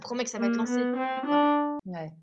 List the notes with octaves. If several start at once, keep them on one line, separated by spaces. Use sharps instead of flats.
A#3
B3
C4
D4